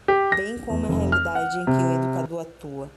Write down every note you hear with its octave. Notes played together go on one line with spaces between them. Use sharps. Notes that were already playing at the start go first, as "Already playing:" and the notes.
G4
A#6
E2
F1
F6
F#5
C3